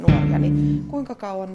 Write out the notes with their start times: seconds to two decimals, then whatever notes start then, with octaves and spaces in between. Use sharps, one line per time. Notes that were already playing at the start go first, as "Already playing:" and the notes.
0.08 C#2 D3 F#3 A#3